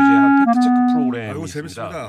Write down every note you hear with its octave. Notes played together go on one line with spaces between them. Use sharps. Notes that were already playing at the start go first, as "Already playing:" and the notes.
Already playing: C#4
A#3
B3